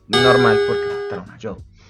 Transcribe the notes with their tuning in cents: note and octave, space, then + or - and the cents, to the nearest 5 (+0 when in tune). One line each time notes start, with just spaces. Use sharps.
G#4 -40 F#5 +0